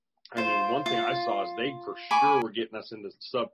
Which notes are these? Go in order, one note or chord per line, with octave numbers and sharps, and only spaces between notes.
F4 C5
F4
G#5 B5 C#6 D6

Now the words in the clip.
I mean, one thing I saw is they for sure were getting us into sub